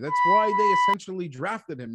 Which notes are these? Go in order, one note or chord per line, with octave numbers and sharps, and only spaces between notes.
B5
B5